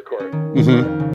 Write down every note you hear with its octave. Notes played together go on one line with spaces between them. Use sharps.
C#4
D#3
D#3
F6
F2
C#3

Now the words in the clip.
court mm-hmm. press.